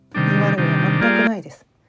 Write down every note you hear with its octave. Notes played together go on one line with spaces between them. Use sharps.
C3 D#3 G3 D4
C3 D#3 G3 D4
G3 A#3 F4 G#4 D5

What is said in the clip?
いい悪いは全くないです。